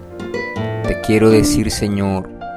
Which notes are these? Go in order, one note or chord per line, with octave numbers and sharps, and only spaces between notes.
F4
B4
A2
D5
D4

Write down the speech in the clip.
Te quiero decir, Señor,